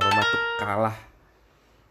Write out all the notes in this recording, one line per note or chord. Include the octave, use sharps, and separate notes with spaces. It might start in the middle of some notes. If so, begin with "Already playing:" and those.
A4
A5
A#4